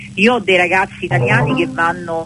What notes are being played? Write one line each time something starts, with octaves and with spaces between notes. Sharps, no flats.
C3
B2
C3
D3
C4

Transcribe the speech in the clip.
io ho dei ragazzi italiani che vanno